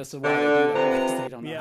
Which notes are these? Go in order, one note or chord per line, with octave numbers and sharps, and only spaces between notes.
D3
C3 F3 B4 A#5